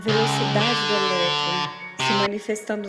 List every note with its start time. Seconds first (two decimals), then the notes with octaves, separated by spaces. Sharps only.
0.08 C#2
0.60 D3
2.00 C3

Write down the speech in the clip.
velocidade do elétron, se manifestando